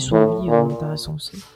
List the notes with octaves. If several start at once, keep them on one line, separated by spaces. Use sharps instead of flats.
A2
A#2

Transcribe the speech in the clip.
sont oui euh, intéressants aussi.